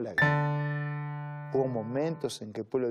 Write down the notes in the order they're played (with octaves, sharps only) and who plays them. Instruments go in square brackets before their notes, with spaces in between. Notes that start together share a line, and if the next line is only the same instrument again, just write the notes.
[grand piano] D3 A6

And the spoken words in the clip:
la guerra. Hubo momentos en que el pueblo